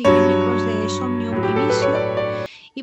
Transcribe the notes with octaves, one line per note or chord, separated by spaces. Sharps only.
G2 F#3 C#5
A2 F#3
G4
A4
B4
C#5
D5
D5